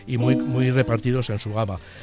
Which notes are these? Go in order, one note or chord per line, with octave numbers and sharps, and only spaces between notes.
B3 D#4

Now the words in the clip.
muy, muy repartidos en su gama.